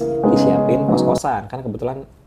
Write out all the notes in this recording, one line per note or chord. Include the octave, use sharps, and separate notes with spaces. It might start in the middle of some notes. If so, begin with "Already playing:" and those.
Already playing: C#3 E3 A#3 E4 A#4
C#3 G#3 B3 D#4
C#3
F#3 G#3 B3 D#4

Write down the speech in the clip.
disiapin kos kosan kan kebetulan